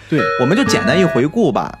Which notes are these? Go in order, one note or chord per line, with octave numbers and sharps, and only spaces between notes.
A#4 C#5 E6 F#6 A#6 D#7
G2 A3 B3 A4 D6 G#6
E5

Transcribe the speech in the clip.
对，我们就简单一回顾吧。